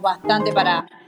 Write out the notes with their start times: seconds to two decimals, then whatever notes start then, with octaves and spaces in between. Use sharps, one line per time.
0.24 D#3 G#4 G#5
0.40 D#3 C5 C6
0.56 A#3 C#4 C#5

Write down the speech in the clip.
bastante para,